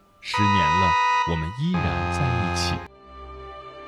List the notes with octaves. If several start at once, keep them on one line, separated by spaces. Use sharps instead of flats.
B4 A#5 B5 D#6
F2 G#4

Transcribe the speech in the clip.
十年了。我们依然在一起，